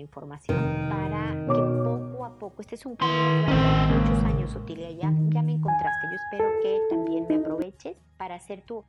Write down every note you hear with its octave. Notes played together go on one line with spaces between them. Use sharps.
F1 D#3
B2 C#5 D6
D#3 E3 C6
A1 D#3 C4 C#4 C5
C#2 A#3
D#3
G#5
G#6
A4
E4
D#4